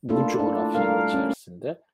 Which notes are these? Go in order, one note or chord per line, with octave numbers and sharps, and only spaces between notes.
A3 A#3 D4 E4 F4 A4
D4 E4
G3 A3 D4 A#4 F5
C#4